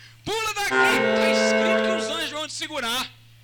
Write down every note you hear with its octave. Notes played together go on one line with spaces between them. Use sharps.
C3
A3 G#4 A#4 C5